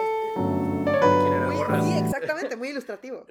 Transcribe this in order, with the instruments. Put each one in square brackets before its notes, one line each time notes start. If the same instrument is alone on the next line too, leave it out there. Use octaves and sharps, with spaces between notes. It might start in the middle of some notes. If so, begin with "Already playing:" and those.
Already playing: [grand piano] A4
[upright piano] G1 F#2 D3 F#3 A3
[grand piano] D5
C#5
[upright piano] G1 G2 F#3 [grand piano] B4
[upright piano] A2 E3 G3 D4 F#4